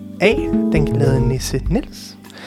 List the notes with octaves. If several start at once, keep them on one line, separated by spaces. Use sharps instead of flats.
G#4
E4
A3
G#4
A#2
A#4
A#3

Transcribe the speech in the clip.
A. Den glade nisse Nils.